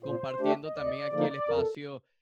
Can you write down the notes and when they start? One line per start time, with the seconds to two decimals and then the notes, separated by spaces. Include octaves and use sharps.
0.03 A#2 C5
0.40 A3 D4 G4
0.65 D#5
0.76 D2 D5
0.86 D#5
0.94 D5
1.12 D3 F3 A#3 D#4 D5
1.31 D5
1.48 F2 A#4
1.58 A4